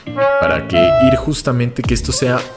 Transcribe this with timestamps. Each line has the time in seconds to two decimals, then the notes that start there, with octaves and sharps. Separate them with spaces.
0.17 C#4
0.74 E5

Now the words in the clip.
para que ir justamente que esto sea,